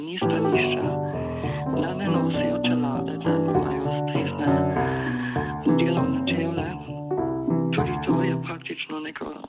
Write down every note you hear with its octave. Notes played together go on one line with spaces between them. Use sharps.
A2 E3 G4
A4
G4
G1 F#4
G2 D3
E1
D2 D3
C4
G1 B3
G2 E3
C4
B1 D4
B2
A1
G2 E3
G4
D2 F#4
D3
F#1
F#2 D3
C2
B2
D2
C3 E3
F#1 C4
F#2 E3
D2
D3
F#4
C2 E4
C3 E3
D2
C3 E3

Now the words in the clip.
ni stanišča, da ne nosijo čelade, da nimajo strizne delovne čevle. Tudi to je praktično neko,